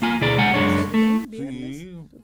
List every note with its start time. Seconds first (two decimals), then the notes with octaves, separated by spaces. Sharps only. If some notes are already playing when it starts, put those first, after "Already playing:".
0.02 A#3 F4 G#5
0.20 D2 B2 E4 G#4 D5
0.37 C#2 G#3 F#5 G#5
0.54 F#2 C#3 F#3 G#3 D4 C#5
0.94 A3